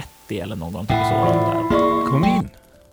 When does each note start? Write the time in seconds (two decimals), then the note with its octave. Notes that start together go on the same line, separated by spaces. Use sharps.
0.90 A2 E4 E5 F#5 G5 B5
1.23 E3 F4 D5
1.70 A#3 G#4 D5 D#5 C6 C#6
2.23 F#3 G5